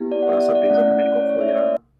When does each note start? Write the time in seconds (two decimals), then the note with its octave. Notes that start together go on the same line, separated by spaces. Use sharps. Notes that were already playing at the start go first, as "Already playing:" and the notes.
Already playing: B3 E4 G4
0.12 D5
0.23 F#5
0.27 E5
0.41 D5
0.55 D5
0.70 A3 C#4 E4 F#5
1.00 D5
1.14 C#5
1.29 C#5
1.41 E5
1.48 D5